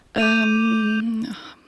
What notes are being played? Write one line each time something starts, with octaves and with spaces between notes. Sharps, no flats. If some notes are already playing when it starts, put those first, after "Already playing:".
D6 G6 D#7 F7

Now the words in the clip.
Ähm,